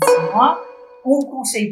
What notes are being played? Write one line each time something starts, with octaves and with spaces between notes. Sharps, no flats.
C#5
B4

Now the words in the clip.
six mois. On ne conseille